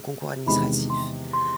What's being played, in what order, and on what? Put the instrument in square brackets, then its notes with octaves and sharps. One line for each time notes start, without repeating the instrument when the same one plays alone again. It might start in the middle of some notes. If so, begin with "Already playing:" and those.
[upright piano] E2 C3 D#3 G#3 [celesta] B5
[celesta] C6
C6